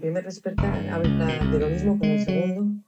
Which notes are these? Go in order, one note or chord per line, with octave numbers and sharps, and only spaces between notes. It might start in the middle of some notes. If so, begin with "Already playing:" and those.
F1
G2
C#2
B2
C2
D2
G#3
F#3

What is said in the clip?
primer despertar habla de lo mismo que en el segundo